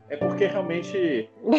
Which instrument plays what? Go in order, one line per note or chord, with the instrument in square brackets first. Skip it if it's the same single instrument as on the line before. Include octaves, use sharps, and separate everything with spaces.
[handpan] C3 F#3 D4 [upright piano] D5